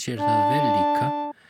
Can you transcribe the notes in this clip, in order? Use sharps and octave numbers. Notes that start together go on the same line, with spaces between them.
D4 A5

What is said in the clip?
sér það vel líka